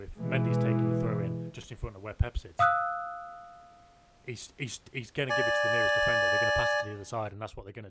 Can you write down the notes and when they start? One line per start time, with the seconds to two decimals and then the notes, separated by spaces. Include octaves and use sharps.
0.16 B2 E3 G#3
2.59 F5 D#6 E6 F#6
5.30 D5 G#5